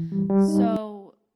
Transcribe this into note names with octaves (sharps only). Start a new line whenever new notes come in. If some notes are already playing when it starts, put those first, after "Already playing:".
Already playing: E3
G3
G3
D#4